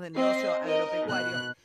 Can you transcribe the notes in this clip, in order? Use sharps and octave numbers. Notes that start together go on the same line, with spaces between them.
C4 D#5 C7
D#4 A#4 D#5
B2 F#6